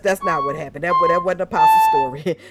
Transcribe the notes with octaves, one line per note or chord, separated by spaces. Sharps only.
C#6
C6
A5